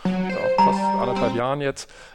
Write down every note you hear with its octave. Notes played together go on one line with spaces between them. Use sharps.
F#3
C5
G3 A#5
C4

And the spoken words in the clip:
ja, fast anderthalb Jahren jetzt.